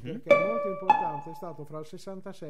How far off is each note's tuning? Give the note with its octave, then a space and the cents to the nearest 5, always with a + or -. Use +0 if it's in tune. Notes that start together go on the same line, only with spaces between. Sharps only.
D5 -25
A5 -35